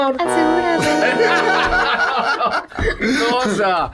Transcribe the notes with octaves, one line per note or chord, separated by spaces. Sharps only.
B2 A#4 F#5
E2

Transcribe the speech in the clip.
asegurado. Cosa.